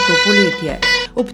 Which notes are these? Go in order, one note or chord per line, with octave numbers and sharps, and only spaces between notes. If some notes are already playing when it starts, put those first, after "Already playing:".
Already playing: B4
B4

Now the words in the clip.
to poletje. Ob